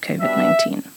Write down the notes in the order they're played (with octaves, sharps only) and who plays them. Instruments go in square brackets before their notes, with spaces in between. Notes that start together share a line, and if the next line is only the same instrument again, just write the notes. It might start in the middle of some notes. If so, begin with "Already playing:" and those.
[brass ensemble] B2 G3 B3 D4 E5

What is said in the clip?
COVID 19.